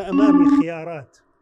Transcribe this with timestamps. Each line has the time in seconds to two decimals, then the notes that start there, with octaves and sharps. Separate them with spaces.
0.12 C#4
0.18 D4